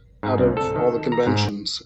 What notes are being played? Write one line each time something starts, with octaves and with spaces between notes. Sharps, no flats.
G#2
C2
A4
D#3
A#5
G#2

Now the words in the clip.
out of all the conventions.